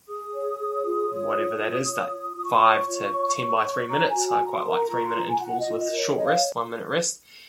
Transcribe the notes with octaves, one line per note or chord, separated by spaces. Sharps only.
G#4 D#6
C#5
G#4
F4
C#5
F4
C#5
C#5
F4
F4 D#6
C#6
C6
C#5 C#6
F4
C#5
C#5
C#5
C#5 A#5
G#5
F#4
G#5
F#4
A#5
C6
A#4
A#5
F4 C#6
C6
F4 A#5
G#5
F4 F#5
D#5
F4
D#5
A#4
C#5
C#5 D#5
F5